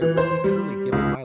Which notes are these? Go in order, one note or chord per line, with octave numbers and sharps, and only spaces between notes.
E3
C5
G3
C#2